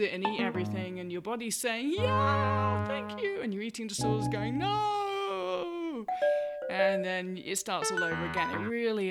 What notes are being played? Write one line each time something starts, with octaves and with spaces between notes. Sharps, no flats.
A5
A#3
G#2
G2 G#3
C2 B2 D4 G#5
F#5
D5
C5
D5
A4
F#6
E2
B5
G#2